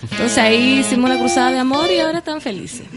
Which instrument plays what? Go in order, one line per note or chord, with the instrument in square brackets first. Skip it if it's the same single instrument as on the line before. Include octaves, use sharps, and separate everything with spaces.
[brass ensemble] A2 [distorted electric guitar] G#3
[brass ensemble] F4 [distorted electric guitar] G5
[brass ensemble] G1 F4 C#5 [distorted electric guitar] D5